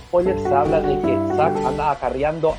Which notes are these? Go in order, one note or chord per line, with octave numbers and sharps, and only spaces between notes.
G2 A4
F#4
D3 G3 F#4
F#4
G2 E4
F#4
D3 G3
A4